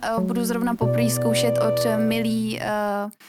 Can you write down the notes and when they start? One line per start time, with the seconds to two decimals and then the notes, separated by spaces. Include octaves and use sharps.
0.18 F#3
0.82 E2 B2 B3 D5